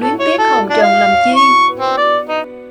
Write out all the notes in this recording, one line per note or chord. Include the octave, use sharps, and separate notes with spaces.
A4
C#5
A4
D4
F5
C#6
C4
D5
D#4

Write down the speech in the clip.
luyến tiếc hồng trần làm chi.